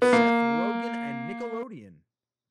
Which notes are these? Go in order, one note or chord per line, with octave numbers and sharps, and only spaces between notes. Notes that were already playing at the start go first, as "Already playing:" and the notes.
B3
A#3